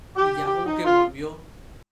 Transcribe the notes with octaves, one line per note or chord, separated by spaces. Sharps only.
G4
G4
D#4
F4